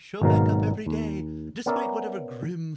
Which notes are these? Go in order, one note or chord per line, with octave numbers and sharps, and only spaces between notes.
G#1 G#2 B2 F#3 A#4 F5
D#2
B3 C#4 A#4 D5 E5